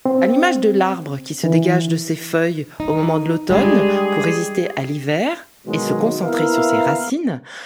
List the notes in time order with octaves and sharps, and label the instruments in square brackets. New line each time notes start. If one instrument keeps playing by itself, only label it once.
[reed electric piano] C4
E3
[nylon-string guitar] D#4
[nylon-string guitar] G3 G#3 D4 [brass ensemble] G4 G#4
[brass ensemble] B2 D#3 F#3 G#3
A#3 B3 E4 A#4 E5 F5